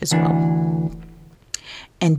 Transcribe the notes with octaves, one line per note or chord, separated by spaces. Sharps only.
D2 E3 D4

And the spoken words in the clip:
as well. And